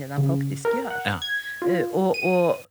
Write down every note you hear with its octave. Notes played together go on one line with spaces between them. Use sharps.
C#3
A#4
F#5
G#6
F4
D#7